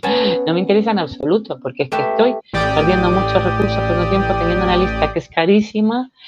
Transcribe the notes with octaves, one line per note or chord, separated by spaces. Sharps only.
B3 C#4 G#5 A5
A3 G4 B4 E5
A1 G4 D5 G5 D#6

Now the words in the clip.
no me interesa en absoluto, porque es que estoy perdiendo muchos recursos, perdiendo tiempo teniendo una lista que es carísima,